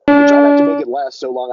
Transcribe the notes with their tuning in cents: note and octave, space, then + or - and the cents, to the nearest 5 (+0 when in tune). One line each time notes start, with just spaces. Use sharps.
D4 -40